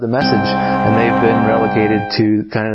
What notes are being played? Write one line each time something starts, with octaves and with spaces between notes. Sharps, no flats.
C2 G#2 C4 G5